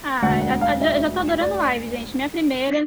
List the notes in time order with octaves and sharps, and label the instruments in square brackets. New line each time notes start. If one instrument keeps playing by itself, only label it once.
[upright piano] E1 D2 D3 F#5
F#5
F5
E5
D5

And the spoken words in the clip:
Ah, já, já tô adorando live, gente. Minha primeira.